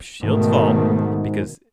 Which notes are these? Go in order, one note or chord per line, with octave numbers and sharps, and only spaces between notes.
G#2 B2 D#3 A3